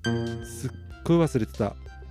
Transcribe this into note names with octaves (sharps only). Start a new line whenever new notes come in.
A#2 G6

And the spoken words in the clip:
すっごい忘れてた。